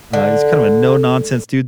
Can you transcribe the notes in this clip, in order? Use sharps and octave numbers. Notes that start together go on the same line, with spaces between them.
D3